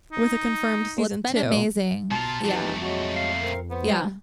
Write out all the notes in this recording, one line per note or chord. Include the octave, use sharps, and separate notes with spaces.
D#4
B1 A#2 F4 A5
F2 A#2 E3 A3 D#4 G4
F#3 G#3 F#4
F5
C4 A#4
B3 C5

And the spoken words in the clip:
with a confirmed Well, season it's been 2. amazing. Yeah. Yeah. Yeah.